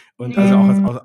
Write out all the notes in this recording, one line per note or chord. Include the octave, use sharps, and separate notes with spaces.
G3